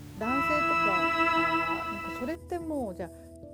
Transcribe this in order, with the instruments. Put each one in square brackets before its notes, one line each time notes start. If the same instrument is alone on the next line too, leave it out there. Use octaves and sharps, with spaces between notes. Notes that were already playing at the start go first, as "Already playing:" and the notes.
[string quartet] E4 B5 E6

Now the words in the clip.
男性とかからはなんかそれってもうじゃあ